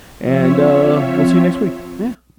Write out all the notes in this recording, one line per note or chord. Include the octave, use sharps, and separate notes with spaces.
F3 C4 F4 C#5 E5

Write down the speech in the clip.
And uh, we'll see you next week. Yeah.